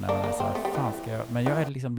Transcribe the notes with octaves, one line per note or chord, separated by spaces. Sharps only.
A#3 D4
A#3
C4
A3
G3
E3
E3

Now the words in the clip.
när man är så här, fan ska jag... Men jag är liksom